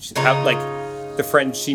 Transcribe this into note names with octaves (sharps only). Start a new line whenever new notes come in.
C#3 D#4 F4 A#5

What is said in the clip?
how like the friends she